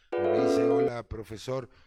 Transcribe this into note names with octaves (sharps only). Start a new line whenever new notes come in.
F4 G#4 B4 D5 F#5
A4 C#5 E5 F5
B3 C#4
A4
F5